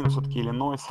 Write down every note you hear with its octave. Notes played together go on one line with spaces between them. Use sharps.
C#3